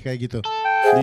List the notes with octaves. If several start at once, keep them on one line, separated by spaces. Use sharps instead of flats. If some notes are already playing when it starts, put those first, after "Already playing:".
A4
G5
G#4 C5 E5 F#5